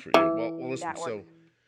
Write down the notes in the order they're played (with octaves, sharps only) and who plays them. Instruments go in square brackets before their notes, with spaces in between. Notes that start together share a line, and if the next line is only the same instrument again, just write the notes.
[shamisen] E3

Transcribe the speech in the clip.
for you. Well, well, listen. So.